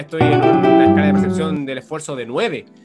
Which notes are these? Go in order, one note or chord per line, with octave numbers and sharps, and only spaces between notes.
B2 D4 F#4
F#4
E4 G4
F#3
E4 G4
G2
F#3